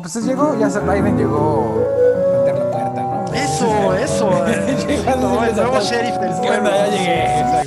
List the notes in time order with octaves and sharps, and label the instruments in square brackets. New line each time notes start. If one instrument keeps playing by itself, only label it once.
[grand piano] F#3 [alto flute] D4
[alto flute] D4
[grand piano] C#3 [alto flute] C#4
[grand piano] C#3 [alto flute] C#4
[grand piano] E2
[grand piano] A2 [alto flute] B3
[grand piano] E3 [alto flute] G4
[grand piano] A2 [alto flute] A4
[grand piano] A2 [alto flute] A4
[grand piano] C#4 [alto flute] B4
[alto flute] C#5
[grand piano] C#4 [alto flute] B4
[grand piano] F#3 [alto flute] C#5
[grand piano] B2
[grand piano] B2 [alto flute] D5
[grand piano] B2 [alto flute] G5
[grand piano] B2 [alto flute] G5
[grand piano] C#4
[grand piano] F#1 [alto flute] G5
[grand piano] F#1
[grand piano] F#2 [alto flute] E5
[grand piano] F#1
[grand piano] G2 [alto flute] C#5
[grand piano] A3
[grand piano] G2 [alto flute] D5
[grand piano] G1
E2
[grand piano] B2 [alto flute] G5
[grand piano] B2
A3
[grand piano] B2 [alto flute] F#5
[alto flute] G5
[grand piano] C#4 [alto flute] F#5
[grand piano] C#4
A3
B3
D4
[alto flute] G5
[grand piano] F#3 [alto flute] F#5
[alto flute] F#5
[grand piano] F#3 [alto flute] G5
[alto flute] F#5
[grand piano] B1
B2